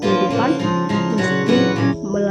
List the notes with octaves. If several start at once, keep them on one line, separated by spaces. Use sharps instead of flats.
F3 A#3 F4 B4
F3 A#3 F4 B4
F3 G#3 D#4
F3 G#3 D#4
A#2 F#3 C#4 F#4 B4
A#2 F#3 C#4 F#4 B4
A#2 F#3 C#4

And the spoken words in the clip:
kehidupan mesti